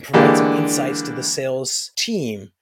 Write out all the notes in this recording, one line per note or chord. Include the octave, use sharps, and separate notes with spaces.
D3 E3 G#3 A#3 D4 G4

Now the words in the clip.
provide some insights to the sales team.